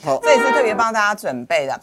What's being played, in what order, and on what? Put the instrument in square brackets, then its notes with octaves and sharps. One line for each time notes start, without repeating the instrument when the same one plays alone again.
[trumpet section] B3 D#4 G4 A#4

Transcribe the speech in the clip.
好，这也是特别帮大家准备的。